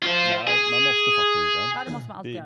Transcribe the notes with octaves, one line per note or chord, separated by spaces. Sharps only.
F4 C5
G#4